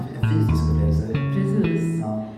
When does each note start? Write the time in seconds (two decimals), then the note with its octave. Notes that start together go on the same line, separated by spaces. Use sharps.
0.23 A2
0.48 D#2
1.14 C#3
1.64 E3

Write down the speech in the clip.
En fysisk upplevelse. Precis. Ja.